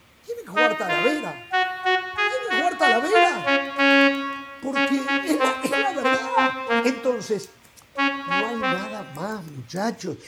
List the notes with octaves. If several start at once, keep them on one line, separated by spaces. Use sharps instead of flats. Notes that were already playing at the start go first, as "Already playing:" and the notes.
D#4
F4
F#4
F#4
G#4
F#4
F#4
F4
C#4
C#4
C#4
C#4
C4
C#4
C4
C4
A#3
C#4
C#4
C4